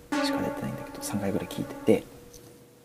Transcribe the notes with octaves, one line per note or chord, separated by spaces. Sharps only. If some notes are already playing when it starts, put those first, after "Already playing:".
C#4 D4